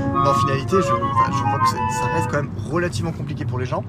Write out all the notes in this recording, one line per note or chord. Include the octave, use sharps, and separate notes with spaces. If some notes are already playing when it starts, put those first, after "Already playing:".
Already playing: C#4
F4 C#6 D#6
F4
C#5 D6 E6
C6 D6
C#4 B5 C#6
A#5 C6
D#4 B5 C#6
G#5 A#5
B4 A#5 C6
A5 B5
B4
D#4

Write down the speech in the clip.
Mais en finalité, je, vois que ça reste quand même relativement compliqué pour les gens.